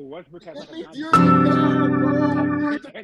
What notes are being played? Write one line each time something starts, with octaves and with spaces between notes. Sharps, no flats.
G2 C3 F3 D4 F#4 E6